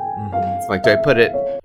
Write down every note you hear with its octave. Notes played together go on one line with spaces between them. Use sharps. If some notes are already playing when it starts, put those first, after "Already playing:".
Already playing: G5 G#5
F5
E5
C#5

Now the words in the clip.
Mm-hmm. Like, do I put it